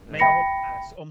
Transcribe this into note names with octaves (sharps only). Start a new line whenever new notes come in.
E5 G5 B5 A#6 C#7